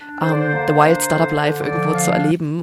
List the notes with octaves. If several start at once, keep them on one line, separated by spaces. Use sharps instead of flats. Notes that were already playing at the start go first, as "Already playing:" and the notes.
Already playing: D4
D3 C5
D5
C5
A#3
D4
D3
D3
F3 D5
D4 F5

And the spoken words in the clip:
ähm, The Wild Startup Life irgendwo zu erleben.